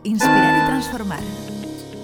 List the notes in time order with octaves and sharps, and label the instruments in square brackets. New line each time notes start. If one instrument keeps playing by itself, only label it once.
[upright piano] D#3 C4 B4 [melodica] A5